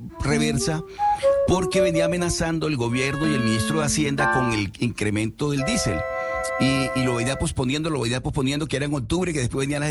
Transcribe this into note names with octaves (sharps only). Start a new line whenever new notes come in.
E4
A#3
G4
G#5
C#5
F#4
D5
D5
F4
C#5
A3
F4 D5 G5 A5
C5 E5 F#5 E6